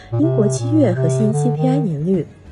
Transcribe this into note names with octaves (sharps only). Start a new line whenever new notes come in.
A#2
C3
A#2
C3
D3
D#3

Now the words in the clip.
英国七月核心 CPI 年率，